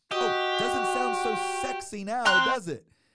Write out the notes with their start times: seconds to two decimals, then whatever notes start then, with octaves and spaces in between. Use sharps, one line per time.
0.11 F#4 G4 D#5
2.26 C4 G5 A#5 C6 F#6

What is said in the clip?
Oh, doesn't sound so sexy now, does it?